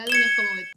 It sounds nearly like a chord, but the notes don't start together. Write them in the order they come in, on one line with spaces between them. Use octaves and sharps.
G7 E7 G#6 C#7